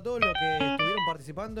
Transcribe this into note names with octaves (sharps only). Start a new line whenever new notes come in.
D#5
G5
C#4
D5
B5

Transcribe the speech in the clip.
todos los que estuvieron participando